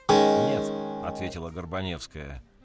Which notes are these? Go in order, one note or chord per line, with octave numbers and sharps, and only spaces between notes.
D#3 G#3 C#4